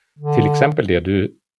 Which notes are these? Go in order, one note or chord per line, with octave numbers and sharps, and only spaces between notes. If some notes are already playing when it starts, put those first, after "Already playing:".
D3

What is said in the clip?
till exempel det du,